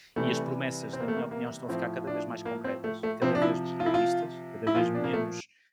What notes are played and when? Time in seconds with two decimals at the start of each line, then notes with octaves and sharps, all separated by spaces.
0.16 C3 E3 G3 A3
0.93 C4
1.00 A#3
1.08 A3
1.16 A#3
1.31 A#3
1.69 A2 F3 C4
2.07 D4
2.45 A#3
2.65 C4
2.84 A3
3.03 A3
3.22 C3 F3 C4
3.35 D4
3.42 E4
3.80 F4
3.86 E4
3.94 F4
4.67 E4
4.75 A#2 F3 F4
4.95 D4
5.04 A#3
5.13 A3